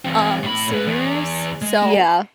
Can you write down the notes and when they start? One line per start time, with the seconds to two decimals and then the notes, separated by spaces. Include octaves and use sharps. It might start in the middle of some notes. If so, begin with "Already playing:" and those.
0.05 E3 C4
0.43 A2 B5
0.71 A2 B4
0.87 E2
1.62 G#3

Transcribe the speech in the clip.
um seniors. So Yeah.